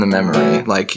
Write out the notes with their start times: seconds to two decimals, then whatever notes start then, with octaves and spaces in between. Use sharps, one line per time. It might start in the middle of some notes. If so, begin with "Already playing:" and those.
0.11 A2
0.33 E3 A3 C#4 F#4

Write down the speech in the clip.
the memory, like